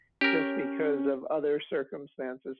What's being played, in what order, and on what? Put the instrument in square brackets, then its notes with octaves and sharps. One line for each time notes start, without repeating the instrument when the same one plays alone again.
[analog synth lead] C#4 [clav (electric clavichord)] G4 A#4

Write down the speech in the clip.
just because of other circumstances.